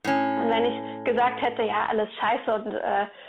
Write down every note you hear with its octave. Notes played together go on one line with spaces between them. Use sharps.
A2 C#4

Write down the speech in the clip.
Und wenn ich gesagt hätte, ja, alles scheiße und äh,